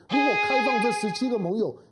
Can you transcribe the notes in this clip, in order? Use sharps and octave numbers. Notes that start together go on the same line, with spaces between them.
G#4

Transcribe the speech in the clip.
如果开放这十七个盟友